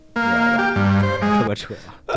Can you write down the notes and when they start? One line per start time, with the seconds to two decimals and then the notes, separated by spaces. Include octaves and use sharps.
0.16 A#3
0.59 G4
0.76 G2
1.03 C5
1.22 G#3